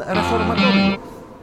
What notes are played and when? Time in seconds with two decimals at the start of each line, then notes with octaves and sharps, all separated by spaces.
0.15 F2
0.58 G3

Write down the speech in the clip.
reformatorio.